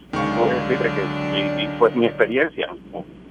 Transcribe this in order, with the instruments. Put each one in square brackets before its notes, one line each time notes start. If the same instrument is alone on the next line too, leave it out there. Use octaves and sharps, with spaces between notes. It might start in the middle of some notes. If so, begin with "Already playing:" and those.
[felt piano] C#2 F5 [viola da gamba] D3 F#3 D4 [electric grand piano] D#3 C#6